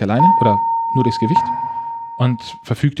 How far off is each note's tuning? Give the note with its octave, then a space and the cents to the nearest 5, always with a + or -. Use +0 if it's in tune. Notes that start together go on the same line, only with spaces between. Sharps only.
A#5 -30
A#5 -15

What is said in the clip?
alleine oder nur durchs Gewicht und verfügt